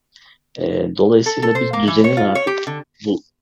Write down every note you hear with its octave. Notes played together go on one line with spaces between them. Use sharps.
A4
A4
C5
A#3
E3
C#5
F4
C#5
G4
D3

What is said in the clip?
E, dolayısıyla bir düzenin artık bu